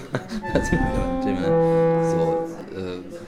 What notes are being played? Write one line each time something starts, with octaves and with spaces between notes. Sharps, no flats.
A5
C4
E3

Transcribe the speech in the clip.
das wir wieder beim Thema, ne? So, äh,